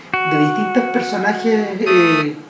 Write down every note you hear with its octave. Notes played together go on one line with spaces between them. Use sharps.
F#4
A3 D#6